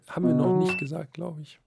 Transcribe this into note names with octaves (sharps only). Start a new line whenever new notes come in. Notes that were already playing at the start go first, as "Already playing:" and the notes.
B2
F#3
E7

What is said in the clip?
Haben wir noch nicht gesagt, glaube ich.